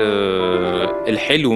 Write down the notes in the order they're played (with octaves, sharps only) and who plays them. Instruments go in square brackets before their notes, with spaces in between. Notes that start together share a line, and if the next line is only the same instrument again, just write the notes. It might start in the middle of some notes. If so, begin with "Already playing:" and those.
Already playing: [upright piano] A3
E4
F4
G4
F4
D4
E4